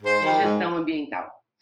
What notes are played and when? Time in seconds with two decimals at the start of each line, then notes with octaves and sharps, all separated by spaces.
0.03 G#2 C5
0.22 D#3 G3
0.41 G#2